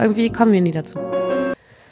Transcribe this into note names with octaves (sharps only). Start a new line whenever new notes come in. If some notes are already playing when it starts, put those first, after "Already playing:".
Already playing: G#2 F#3 G#3 A#3 C4
A#2 F#3 A#3
A#2 F#3 A#3 C#4 C#5
C#4 C#5
C4 C5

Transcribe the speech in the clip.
irgendwie kommen wir nie dazu.